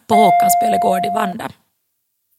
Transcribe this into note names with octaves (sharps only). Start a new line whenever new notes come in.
F5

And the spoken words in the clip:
på Håkansbölegård i Vanda.